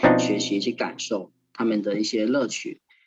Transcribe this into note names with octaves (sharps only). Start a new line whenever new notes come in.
B2 F3 C4 D4 D#4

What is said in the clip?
学习、去感受他们的一些乐趣。